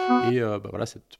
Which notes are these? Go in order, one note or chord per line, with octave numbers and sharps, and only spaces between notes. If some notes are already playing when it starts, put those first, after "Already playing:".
Already playing: F#4
B3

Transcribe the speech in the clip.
Et euh, bah voilà, cette,